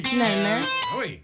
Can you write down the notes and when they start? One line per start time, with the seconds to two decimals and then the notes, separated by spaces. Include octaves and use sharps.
0.06 C4
0.25 E3
0.63 C5
0.84 B5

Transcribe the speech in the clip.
finalement... Ah Oui.